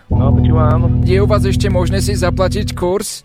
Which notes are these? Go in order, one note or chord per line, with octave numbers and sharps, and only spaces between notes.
G1 E2 G#2 B2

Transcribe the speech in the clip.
No, počúvam. Je u vás ešte možné si zaplatiť kurz?